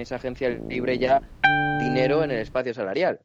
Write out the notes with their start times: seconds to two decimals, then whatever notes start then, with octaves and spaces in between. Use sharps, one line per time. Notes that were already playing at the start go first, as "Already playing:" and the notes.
0.47 A1
1.44 D3 G5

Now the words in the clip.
esa agencia libre ya dinero en el espacio salarial.